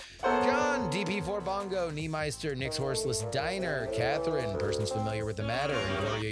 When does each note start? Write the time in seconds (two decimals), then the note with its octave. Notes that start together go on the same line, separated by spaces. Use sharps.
0.23 B3 A4 A#4 C5 C#5 F#5
2.65 D#3
2.90 A3
3.22 A#2
3.57 C3
3.87 A2
4.12 E3
4.53 D2
4.90 C4
5.40 C#4
5.54 C#3
5.71 A#3 C#4 F4
5.87 F#2 C#3 G3
6.02 G3 D#4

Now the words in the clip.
John, DP4 Bongo, Niemeister, Nick's Horseless Diner, Catherine, persons familiar with the matter, and Gloria